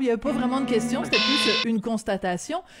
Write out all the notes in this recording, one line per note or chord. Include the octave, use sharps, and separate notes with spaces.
D#2 B3
G#3 A3 B4 C5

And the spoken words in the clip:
Il n'y avait pas vraiment de question. C'était plus euh, une constatation.